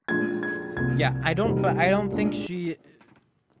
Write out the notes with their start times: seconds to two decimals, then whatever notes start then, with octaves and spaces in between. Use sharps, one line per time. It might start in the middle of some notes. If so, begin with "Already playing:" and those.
0.08 A#2 F3 G#3 D4 F4 G#6
0.43 G#6
0.76 C2 C3 F3 A#3 G#6
1.44 C2 A#2 G3 C4 D#4
2.12 A#2 G#3 D4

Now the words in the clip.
principles. Yeah, I don't. But I don't think she.